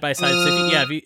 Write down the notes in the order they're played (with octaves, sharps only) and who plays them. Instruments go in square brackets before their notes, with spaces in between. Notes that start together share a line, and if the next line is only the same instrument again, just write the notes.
[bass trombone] F3 [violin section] D#6 F6